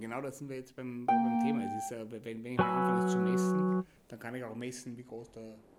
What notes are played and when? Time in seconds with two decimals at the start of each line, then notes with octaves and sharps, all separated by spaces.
1.08 A#3 G5
2.59 F#3 B4 G#5 B5 E6